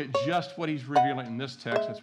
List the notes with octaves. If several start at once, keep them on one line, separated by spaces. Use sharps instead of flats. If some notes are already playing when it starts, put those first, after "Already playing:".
C#5
D#5 F#5 B5
G#3 E5